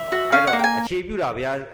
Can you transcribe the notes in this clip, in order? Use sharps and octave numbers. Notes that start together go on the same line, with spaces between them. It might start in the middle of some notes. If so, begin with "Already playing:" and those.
Already playing: E5
F#4
C#4 F5
F#5
A#3
G5
G#5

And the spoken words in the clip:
အဲ့တော့အခြေပြုတာဘုရား